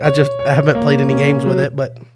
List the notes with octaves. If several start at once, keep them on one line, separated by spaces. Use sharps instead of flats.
C#5
C#5
A#3
C#4
F#3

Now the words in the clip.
I just I haven't played any games with it, but